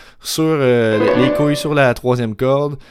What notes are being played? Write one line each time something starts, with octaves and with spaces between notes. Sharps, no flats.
C5
B3
C#5
D4
D5